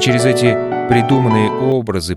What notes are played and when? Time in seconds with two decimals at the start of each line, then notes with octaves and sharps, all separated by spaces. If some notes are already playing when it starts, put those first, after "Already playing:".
Already playing: A3 F#4
0.09 E5
0.19 D5
0.33 B2
0.46 E5
0.72 D4 F#5
0.92 G5
1.11 B2 A5
1.31 B5
1.50 A3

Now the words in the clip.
через эти придуманные образы,